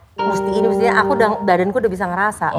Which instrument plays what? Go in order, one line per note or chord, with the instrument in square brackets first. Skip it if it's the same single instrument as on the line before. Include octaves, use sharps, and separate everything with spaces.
[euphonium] G3 [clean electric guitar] A#4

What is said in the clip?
mesti ini, mesti ini. Aku udah, badanku udah bisa ngerasa.